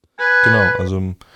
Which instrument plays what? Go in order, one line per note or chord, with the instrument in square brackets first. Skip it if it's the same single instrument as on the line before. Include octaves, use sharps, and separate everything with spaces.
[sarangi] B4 [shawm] G#5 [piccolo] F#6